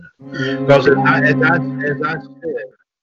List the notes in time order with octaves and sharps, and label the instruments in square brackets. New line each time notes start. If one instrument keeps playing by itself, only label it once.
[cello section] C#3 C4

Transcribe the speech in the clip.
it. Because mm. as I as I said,